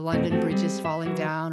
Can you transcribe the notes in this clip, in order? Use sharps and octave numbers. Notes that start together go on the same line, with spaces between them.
F2 B2 A3 C4
F3 A3 C4 F#4
G3 G#3 C4
E5
E3 F#3 F#4 A#4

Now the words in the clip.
London Bridges Falling Down